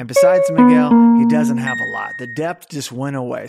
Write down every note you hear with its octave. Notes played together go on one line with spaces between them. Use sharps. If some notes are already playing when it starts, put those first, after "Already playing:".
C#5
B3
A#3
A#6